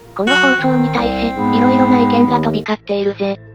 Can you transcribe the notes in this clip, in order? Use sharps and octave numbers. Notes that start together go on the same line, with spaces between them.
F#3 F#4
D#3 C4
C2
G#2 B3
D#2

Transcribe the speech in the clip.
この放送に対し、色々な意見が飛び交っているぜ。